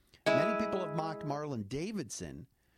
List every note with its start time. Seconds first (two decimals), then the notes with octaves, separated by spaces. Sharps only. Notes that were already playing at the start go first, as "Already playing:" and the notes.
0.26 G#3 E4